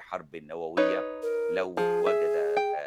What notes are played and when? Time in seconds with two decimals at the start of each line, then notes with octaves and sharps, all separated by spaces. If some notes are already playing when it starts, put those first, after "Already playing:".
0.77 D#4 B4 C#5
1.22 A#4
1.77 F3 G#4
2.06 E5
2.57 G5